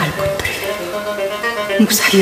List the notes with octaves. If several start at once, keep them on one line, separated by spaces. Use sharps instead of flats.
G3
G3
G#3
F3
G#3
G#3
G3
G#3
A#3
G#3
G3